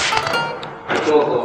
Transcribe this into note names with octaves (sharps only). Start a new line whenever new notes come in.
A4
E5
A#4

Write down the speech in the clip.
吉本